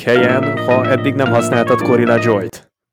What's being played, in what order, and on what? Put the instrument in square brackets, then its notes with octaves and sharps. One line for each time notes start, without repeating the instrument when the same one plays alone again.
[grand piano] A2 F3 A#3 D4 F4 [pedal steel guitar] F5
[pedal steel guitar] E5
E5
D#5
[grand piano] A2 F3 A#3 D4 F4 [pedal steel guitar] D#5
[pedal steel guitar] E5
D#5
[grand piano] A2 F3 A#3 D4 F4 [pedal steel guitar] F5
[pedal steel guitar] E5
D#5
C#5
[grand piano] A2 F3 A#3 D4 F4 [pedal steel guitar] D5
[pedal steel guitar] E5
D#5